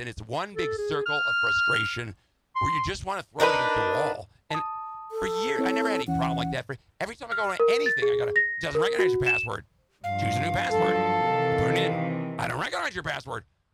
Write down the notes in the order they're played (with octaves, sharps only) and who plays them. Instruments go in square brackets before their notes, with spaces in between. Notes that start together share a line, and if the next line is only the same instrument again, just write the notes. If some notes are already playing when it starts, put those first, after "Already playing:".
[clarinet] A4
G#4
F6
C6
[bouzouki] D4 D#4 A#4 B4
[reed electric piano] A5 D#6
[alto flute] A4
[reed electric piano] C4 E4 C#5
[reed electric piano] D2 E3 C#4 [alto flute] F#5
[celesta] F6
A#4
A6
G#4
A#6
A#4
F#4
E7
[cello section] G2 F3 [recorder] F5
[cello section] G2 F3 F#3 [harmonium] A4
[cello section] C3 D#3 E3